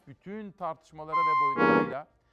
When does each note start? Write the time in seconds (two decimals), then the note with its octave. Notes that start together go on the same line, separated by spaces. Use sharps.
1.13 C6
1.57 E2 G2 A#3 C#4